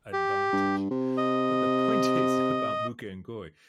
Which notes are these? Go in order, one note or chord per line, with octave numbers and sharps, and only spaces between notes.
G4
G2
C3
D#5